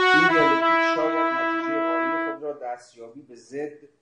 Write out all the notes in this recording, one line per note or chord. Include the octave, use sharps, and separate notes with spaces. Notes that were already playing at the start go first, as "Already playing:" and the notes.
Already playing: F#4
E4
E4
E4
E4